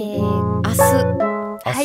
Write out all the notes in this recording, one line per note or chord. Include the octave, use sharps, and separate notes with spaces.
F#2 A#2 F3 G#3
B4 C#5 A5
G#3 E5